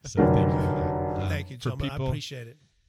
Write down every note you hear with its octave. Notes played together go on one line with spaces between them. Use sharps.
F1 F#2 D3 A#4